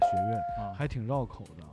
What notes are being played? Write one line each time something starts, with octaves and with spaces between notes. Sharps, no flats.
F5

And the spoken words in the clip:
学院，啊，还挺绕口的啊。